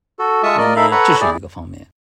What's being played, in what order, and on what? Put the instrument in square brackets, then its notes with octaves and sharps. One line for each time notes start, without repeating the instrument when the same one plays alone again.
[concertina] F#4 A4
G#3 F4 E5 A5 C#6 D#6
F4 A#4 D5 D#5
D#4 A4 A#4 E5 F5 B5
A4 B4 C#5 F#5 A#5 B5
E4 G4 G#4 D5